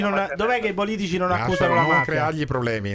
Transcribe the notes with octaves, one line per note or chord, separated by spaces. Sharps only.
C#5
D5
B5